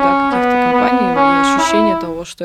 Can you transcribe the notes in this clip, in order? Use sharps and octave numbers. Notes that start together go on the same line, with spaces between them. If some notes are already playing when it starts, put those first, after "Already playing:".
Already playing: C#4
B3
B3
C#4
E4